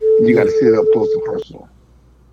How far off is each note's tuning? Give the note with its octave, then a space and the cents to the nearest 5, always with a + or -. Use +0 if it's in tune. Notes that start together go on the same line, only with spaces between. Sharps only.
A4 -10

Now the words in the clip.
you got to see it up close and personal.